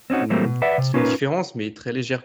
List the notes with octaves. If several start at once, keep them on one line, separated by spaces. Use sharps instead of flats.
C4 C#4 D#4 F#4
E3 F#3 G3 A3 A#3 C4
B2
B4 D5 E5 F#5
C3
C#4 D#4 F4 A#4 B4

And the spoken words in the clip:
une, une, différence, mais très légère.